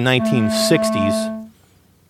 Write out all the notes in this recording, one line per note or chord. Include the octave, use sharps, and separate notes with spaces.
A3